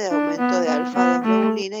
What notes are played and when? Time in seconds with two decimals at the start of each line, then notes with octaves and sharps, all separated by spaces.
0.10 D4
0.38 B3
0.66 B3
0.95 B3
1.24 A3